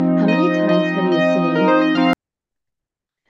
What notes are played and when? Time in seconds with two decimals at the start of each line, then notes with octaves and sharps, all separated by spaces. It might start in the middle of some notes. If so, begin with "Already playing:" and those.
Already playing: F3 C4 D#4
0.28 D#5
0.69 D#5
1.12 D#5
1.55 A#4
1.68 C5
1.81 D#5
1.95 F3 C4 D#4 F5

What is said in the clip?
how many times have you seen